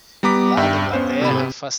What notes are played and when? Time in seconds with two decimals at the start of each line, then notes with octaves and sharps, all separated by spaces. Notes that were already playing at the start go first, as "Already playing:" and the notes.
0.23 G3 B3 A#5 D6 B6
0.57 G2 E5 G5
0.93 B3 C#4 C5
1.21 C3 B5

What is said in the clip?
Lá na Inglaterra, faz